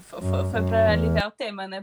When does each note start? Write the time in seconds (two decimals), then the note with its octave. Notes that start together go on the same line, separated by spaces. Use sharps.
0.22 F#2
0.56 F#2
0.88 E2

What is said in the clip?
Foi, foi para aliviar o tema, né?